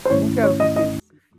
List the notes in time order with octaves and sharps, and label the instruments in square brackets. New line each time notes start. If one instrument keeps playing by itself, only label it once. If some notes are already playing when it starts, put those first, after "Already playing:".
[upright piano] C5
[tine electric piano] G#2 D#3 A3 C#4 E4 [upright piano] C#5
[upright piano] C#5
D#5
D#5